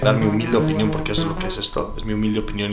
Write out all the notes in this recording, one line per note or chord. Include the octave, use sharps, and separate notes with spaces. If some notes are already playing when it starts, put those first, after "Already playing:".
C3
D#3
E3
D#3
E3
F#3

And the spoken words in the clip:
dar mi humilde opinión, porque eso es lo que es esto, es mi humilde opinión